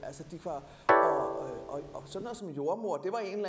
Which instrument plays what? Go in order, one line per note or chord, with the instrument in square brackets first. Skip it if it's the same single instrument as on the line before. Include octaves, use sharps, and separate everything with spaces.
[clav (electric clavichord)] E4 G4 A4 B4 C#5 D5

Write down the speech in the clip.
Altså, de var, og, øh, og, og sådan noget som jordmor, det var en eller